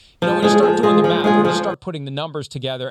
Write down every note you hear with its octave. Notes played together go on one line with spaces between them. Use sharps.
F3
G#3 F4 G#4
F3
G#3 F4 G#4
F3
G#3 F4 G#4
F3